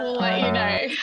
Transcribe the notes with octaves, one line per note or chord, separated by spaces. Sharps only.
F#3
F#2